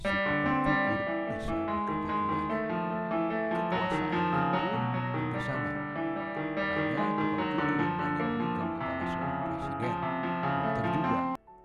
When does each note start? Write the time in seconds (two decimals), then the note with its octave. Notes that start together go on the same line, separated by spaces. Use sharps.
0.05 G3
0.26 D3
0.46 C4
0.66 G3
0.87 G3
1.07 E3
1.27 A3
1.48 E3
1.68 G#3
1.88 D#3
2.09 G#3
2.29 D#3
2.49 A3
2.69 F3
2.90 A3
3.11 E3
3.30 A3
3.51 F3
3.72 F#3
3.92 D#3
4.12 F3
4.33 C#3
4.53 F#3
4.73 B2
4.94 F#3
5.14 D#3
5.34 G3
5.54 D3
5.75 G3
5.95 E3
6.16 G3
6.36 D#3
6.57 G3
6.76 D#3
6.97 G#3
7.18 D#3
7.38 F#3
7.58 D3
7.79 F3
7.99 D3
8.20 A#3
8.40 F3
8.60 E3
8.81 C3
9.01 F3
9.21 C#3
9.41 E3
9.62 C#3
9.82 F3
10.03 C3
10.23 F3
10.43 C#3
10.63 A3
10.84 F3
11.04 C4